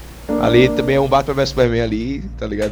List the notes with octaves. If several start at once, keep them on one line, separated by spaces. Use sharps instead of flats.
A#3 D4